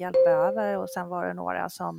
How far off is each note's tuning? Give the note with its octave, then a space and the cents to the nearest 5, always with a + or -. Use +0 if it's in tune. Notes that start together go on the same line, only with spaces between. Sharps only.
C5 +5